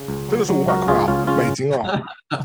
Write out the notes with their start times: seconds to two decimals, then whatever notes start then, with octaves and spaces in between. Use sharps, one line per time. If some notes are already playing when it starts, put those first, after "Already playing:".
Already playing: C#3
0.08 C#2
0.29 F#3
0.49 F#3
0.68 C#2 F#4 A#4
0.88 C#2 F4 G#4
1.08 C#2 C#4 F4
1.27 C#3 C#4 F4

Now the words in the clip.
真的是五百块哦，美金哦。